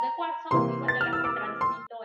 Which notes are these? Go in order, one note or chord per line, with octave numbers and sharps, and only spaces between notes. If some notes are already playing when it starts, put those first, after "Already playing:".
Already playing: A#5
C3 E3 A#3 C6
A6
F6
E6
D6
C6